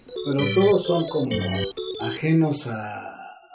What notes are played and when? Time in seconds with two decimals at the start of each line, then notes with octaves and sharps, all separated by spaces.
0.08 B4
0.16 F#4 A4
0.39 A2 G3 G4 B4
0.62 B4 D5
0.85 A4 C5
0.99 E5
1.08 B4 D5
1.31 G2 F#3 A4 C5
1.55 G4 B4
1.77 F#4 A4
1.95 A4
2.00 E4 G4